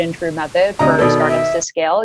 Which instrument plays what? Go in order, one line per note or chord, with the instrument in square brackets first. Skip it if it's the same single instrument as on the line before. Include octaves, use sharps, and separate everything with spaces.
[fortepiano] D2 C3 A#5 [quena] D#5
[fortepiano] B2 D#3 A4 [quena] D5
[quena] E5